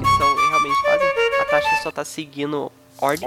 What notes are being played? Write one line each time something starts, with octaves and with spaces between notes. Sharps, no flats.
C#6
C#6
D6
D6
C#6
D5
C#5
A#4
C#5
D5
A5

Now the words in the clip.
que são realmente fazem. A Tasha só tá seguindo ordem.